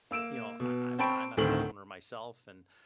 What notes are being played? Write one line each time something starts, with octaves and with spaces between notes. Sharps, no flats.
A#3 E6 D7 E7
B2
C4 G5 A5 B5 C#6 D7
D2 A2 D#3 C4 F#7